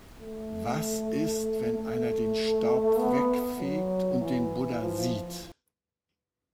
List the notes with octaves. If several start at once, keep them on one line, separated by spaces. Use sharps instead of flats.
A3
A3
B3
F#3
E3
F3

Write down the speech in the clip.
was ist, wenn einer den Staub wegfegt und den Buddha sieht?